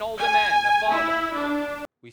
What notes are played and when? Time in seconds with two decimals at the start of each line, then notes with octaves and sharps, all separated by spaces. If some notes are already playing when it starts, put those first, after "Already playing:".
0.19 G#5
0.90 E4
1.33 D4